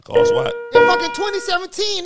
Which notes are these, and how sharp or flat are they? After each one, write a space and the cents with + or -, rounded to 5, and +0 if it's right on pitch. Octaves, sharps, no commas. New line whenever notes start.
A#4 +25
A#4 +35